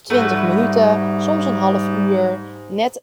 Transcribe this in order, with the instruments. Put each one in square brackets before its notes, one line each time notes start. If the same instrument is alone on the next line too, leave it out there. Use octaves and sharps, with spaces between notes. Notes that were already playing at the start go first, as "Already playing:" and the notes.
[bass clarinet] G#2 [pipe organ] G3 [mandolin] A3 F#4 B4